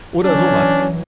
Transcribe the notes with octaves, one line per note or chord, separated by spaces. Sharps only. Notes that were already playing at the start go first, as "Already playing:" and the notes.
E3 F#3 C#4 D4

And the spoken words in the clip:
Oder sowas.